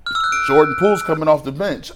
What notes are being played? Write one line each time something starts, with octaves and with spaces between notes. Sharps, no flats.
F6
E6
F#6
D7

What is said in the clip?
Jordan Poole's coming off the bench.